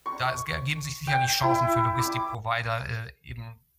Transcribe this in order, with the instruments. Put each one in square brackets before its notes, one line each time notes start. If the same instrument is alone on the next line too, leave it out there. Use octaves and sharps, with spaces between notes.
[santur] C#6
G5
E4
D6